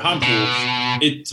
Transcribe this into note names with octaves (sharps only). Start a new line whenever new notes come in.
B2